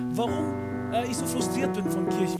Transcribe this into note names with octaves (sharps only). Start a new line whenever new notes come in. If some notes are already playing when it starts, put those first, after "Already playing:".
Already playing: B2
G2
B2
E3
F#3
F#3
E3
F#3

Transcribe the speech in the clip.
warum äh, ich so frustriert bin von Kirche.